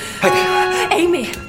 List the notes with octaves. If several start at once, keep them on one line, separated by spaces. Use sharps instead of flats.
F#4 G#5